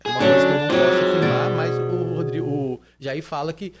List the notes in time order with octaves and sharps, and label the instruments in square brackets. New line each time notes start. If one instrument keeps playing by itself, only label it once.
[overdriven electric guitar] G#4
[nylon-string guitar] D3 F#3 C#4 [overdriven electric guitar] D4
[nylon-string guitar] F2 F#3 [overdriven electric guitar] G#4 C5
[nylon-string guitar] B2 D5